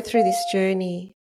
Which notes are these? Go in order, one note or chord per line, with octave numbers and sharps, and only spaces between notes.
F5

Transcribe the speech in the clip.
through this journey